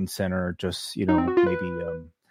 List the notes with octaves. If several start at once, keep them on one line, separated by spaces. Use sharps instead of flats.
D#4
C4
F#4
F4
B4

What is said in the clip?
and center. Just you know maybe um,